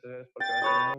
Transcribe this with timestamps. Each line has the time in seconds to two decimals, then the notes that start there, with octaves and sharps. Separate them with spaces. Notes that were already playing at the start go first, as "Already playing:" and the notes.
0.40 G5 A6
0.62 B4 C#5 D#5